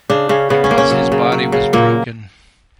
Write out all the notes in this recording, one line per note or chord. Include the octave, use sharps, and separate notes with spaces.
C#3 D4
C#3 C#4
C#3 B3
C#4
A#3
C#4
F#3
C#3
F#3
C#3
A#2 A#3